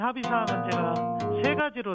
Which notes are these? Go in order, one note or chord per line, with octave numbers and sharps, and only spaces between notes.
F3 B3
A#2 B3
F3 A#3
F3
G#2
F3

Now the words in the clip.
합의 사항은 제가 세 가지로